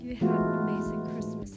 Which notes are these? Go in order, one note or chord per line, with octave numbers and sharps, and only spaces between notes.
E3 G#3 A3 B3 F4 F#4